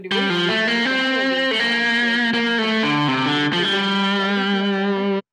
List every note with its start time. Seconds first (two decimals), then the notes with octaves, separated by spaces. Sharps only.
0.12 G3
0.30 F3
0.49 A3
0.68 A#3
0.85 C4
1.51 A3
1.60 A#3
2.33 A#3
2.58 A3
2.83 D3
3.08 C3
3.26 D3
3.53 F3
3.63 G3